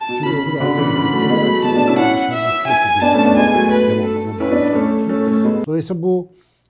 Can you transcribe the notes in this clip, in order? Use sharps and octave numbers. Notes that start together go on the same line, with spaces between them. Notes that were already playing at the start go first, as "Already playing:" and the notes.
Already playing: A5
B2
C#3 B5
B2 D3 B5
C#3 E3
C#3 E3
F#3 A3
G#3 B3
F#3 A3
F#3 A3
G#3 B3 A5
B3 D4
C#4 E4
C#4 E4 F#5
E5
G#5
B3 D4 A5
A3 C#4
B3 D4
G#3 B3 G#5
F#3 A3
B4
A4
C#4 E4 B4
B3 D4
B3 D4
A3 C#4 A4
A3 C#4 A4
A3 C#4
G#3 B3